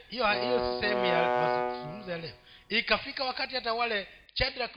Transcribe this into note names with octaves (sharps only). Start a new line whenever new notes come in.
B2
B2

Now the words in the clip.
hiyo hiyo si sehemu ya mazungumzo ya leo. Ikafika wakati hata wale chadrak